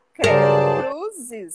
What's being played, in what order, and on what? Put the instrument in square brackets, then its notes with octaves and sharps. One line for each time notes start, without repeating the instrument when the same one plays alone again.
[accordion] G2 F#3 G#4 [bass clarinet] C#3 [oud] A#4 [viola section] C5 D5 A5